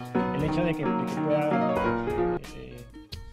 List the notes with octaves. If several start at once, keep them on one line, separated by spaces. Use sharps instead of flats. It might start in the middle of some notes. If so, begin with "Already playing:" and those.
Already playing: B2
F#3 B3
D#3
F#3 A#3
D#3
F#3 A#3 F5
D#5
C#5
B4
A#2 A#4
G#4
F3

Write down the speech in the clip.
El hecho de que, de que puedan eh, eh,